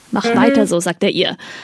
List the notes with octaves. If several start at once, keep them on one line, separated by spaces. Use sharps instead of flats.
A#3
B2
C#4